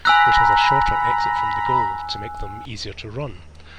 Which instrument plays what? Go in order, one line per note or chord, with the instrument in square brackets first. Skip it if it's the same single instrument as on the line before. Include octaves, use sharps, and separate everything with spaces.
[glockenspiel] G#5 E6 F#6 [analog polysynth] A#5 B5